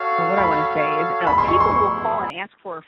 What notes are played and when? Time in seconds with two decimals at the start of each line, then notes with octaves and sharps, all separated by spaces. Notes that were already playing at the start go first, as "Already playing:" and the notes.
Already playing: F#4 A4 C#5 F5
0.38 B5
1.27 B3 E4 G#4 B5
1.38 C6
1.48 C#6
1.60 C6
1.71 C#6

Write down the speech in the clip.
or what I want to say is uh, people will call and ask for a